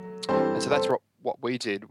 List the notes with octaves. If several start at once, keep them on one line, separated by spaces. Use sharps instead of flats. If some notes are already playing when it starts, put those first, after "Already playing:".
Already playing: F#3 A3
G2 E3 G3 C4 A4 C5
A4 C5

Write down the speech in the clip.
And so that's what, what we did.